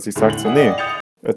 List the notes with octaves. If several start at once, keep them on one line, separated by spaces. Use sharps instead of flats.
E2 A2 D3 G#3
F#7
G#4 D5 E5 F#5 D#6
D5 D#5 G5
D#6 G6 A6 C#7 F7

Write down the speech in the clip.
sich sagt, so, nee, er